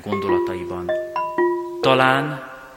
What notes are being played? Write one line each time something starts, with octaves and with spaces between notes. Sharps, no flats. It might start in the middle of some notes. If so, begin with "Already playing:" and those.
G4
F4
D#5
B5
F4
A#4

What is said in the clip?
gondolataiban. Talán